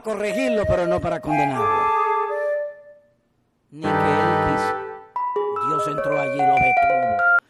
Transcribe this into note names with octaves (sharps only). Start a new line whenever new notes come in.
D#5
E5 F5 G5 G#5
G#4 A4 A5 D6
D5
G2 D#3 D#4 G4 A4 B4
B5
G#4
E6
D#5
C#5
D7
F#5
D7
F5
C5
F5
F6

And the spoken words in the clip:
corregirlo, pero no para condenarlo. Ni que él quiso. Dios entró allí y lo detuvo.